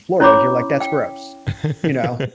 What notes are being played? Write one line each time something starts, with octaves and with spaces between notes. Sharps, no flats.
C#4 E4 C#5 B5 D6
F5 G5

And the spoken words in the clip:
Florida, you're like, that's gross. You know,